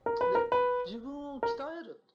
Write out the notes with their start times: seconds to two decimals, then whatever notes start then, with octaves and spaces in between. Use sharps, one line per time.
0.06 A#4
0.21 B4
0.35 A#4
0.52 B4
1.43 A#4